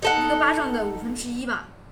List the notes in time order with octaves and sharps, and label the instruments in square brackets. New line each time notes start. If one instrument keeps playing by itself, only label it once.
[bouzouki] D#4 A4 F#5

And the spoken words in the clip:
一个巴掌的五分之一吧，